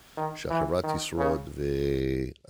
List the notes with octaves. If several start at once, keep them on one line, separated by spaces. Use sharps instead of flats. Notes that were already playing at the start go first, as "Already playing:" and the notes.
D#3
E3
D#3
C#3